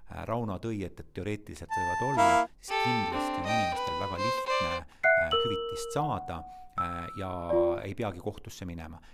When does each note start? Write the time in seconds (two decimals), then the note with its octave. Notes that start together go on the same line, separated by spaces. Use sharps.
1.71 A5
2.17 A#3 E4 F5
2.69 G4 A4
3.12 C4 D4
3.44 D#5 G5
3.74 B4
4.17 C5
4.47 C5 D5
5.03 E5 F#5 F#6 C7 C#7
5.31 A#4 E6 F#7
5.99 F#5
6.78 E6
7.50 F4 D5